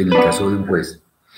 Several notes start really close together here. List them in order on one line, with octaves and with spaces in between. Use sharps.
B4 D4 B3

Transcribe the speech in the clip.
en el caso de un juez,